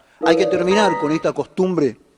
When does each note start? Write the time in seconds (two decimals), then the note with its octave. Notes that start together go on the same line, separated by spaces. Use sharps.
0.21 D#4 E4 A#4 B4 F5 D#6
0.37 C#5 D5
0.71 B4 A#5 D#6 G#6 A#6
0.89 B6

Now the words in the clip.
Hay que terminar con esta costumbre